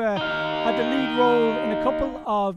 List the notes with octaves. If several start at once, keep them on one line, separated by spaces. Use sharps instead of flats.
D#4 F5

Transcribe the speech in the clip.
uh, had the lead role in a couple of